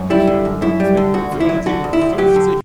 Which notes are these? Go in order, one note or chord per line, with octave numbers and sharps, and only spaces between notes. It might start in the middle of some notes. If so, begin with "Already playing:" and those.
Already playing: F#2
G3 E4
D3
F#2
F#2 E4
G3
D3
D2 F#4
D2
E4
F#3
D3 F#4
D2
E4
D2
F#3 G4
D3